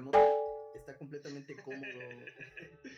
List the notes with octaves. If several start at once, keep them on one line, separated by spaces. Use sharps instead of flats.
A4 D5 G5 G#5